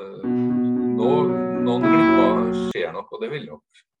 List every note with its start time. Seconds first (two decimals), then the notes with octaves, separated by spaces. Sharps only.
0.23 B2
0.50 B2
0.76 B2
1.02 F#3
1.29 F#3
1.55 B2
1.82 D#2 E4
2.08 F#3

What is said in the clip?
noen glipper skjer nok, og det vil nok